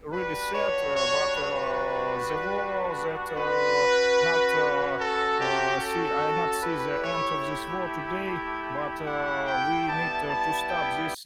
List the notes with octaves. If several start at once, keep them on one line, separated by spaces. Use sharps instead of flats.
G3 D4 F#4 B4
C#5
C#5
B4
C#4 F#4 B4
A4
G4
A4
A3 E4 G4 B4
C#5
F#5
G5
G3 B3 E4 A5
A5
G5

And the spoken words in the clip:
really sad. Uh, but the war that not uh, see, I not see the end of this war today but uh, we need to stop this